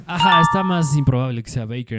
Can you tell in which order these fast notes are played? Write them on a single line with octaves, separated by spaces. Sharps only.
A#5 F6 A5 A6 D6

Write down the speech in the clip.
Ajá, está más improbable que sea Baker.